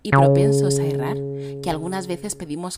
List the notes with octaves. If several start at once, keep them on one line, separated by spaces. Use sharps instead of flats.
C#3